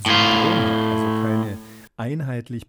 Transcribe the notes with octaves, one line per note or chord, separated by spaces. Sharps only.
A2 F4